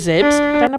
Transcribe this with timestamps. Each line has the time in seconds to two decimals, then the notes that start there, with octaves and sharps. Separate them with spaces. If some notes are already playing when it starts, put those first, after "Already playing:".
0.21 D4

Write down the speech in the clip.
selbst deine